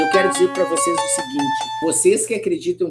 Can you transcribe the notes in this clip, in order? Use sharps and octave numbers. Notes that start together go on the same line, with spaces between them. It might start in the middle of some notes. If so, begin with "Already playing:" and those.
Already playing: G5
C#4
C#4
C#5
C#5
A5
A5
A5
A5